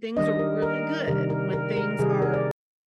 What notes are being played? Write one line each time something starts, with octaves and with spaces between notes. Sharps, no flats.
D#3 G3 D4 D#5
A#4
A#4
C3 D#3 G3 A#4
A#4
A#4
A#4
C3 D#3 G3 G#4
A#4
D5